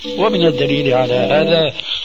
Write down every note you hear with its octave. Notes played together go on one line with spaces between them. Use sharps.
A3 D4 B4
G3 E4 G4 B4 E5